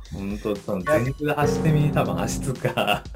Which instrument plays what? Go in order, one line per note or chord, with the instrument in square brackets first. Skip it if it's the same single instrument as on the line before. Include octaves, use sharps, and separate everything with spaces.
[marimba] C#6 F#6 A6
[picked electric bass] G1 C3 F#3 [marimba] A4 A#4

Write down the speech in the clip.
本当多分全力で走ってみ多分足つか。